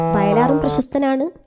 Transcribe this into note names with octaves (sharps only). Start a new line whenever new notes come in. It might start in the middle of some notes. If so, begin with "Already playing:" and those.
Already playing: E3
D#3
E3
D#3
D3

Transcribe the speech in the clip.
വയലാറും പ്രശസ്തനാണ്